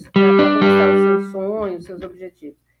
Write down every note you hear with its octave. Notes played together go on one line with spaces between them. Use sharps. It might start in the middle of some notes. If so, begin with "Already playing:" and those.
G3
D4
G3